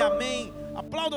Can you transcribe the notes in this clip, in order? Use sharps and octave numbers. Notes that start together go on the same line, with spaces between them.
D5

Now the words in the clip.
amém. Aplauda